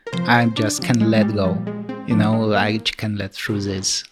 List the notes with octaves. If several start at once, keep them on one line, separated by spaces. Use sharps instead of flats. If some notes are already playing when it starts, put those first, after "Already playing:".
A#4
C3 F3 C5
C5
D4
C3 F3
G#3
G#3
G3
A#2 F3 G3
G#3
C4
A#2 F3 D4
G#3
A#3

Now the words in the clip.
I just can let go. You know, I can let through this.